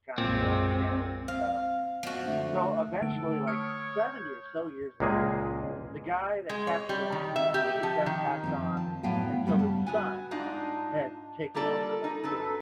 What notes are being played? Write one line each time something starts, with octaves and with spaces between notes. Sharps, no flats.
B1 F#2 A#2 G#3 C4
C4 F5
F3 B3 F#4 D#5 F5
D3 A3 D4
D3 A3 A4 D7
C#5 D#6 F6 C#7
G6
C#2 A#2 G#3 A#3 G#4
G#3
C#5
G3
D#3
E5
G4
F3
D#3
D#3 F3 C4
A5
A2 F#3 B3 F5 G5 A5
C#3 G3 B3 G4
A5
B3 F#4 G#5
G#2 D4 D#4 F4
G3 A#3 F4 A4 D5
D#4
F#2 A4 B4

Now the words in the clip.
kind of going in shambles and stuff. So eventually, like 70 or so years later, the guy that captured him, he had done passed on, and so his son had taken over. Like his